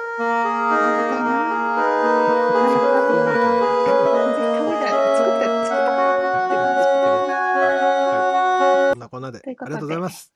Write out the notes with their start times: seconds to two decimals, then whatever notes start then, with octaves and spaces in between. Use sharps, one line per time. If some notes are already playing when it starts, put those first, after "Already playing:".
Already playing: A#4
0.19 A#3
0.44 G#4
0.70 D#4
0.97 A#3
1.24 A#3
1.50 G#4
1.76 D#4 B4
2.03 A#3
2.29 A#3
2.54 G#4
2.81 C#4
3.08 A#3
3.26 A#4
3.33 A#3 B4
3.61 G#4
3.86 C#4
4.05 E5
4.12 A#3 D#5
4.40 A#3
4.66 G#4
4.91 C#4 E5
5.18 A#3
5.44 A#3
5.70 C#4 F#5
5.97 F#4
6.23 F#4
6.49 C#4 F#5
6.76 C#4
7.02 F#4
7.28 F#4 G#5
7.55 C#4
7.61 E5
7.68 F#5
7.81 C#4
8.07 F#4
8.33 F#4
8.60 C#4